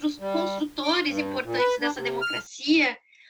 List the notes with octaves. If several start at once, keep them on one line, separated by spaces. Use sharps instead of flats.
G3
D6
G2
A#2
B4
D4
C3
F6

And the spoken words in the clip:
construtores importantes dessa democracia,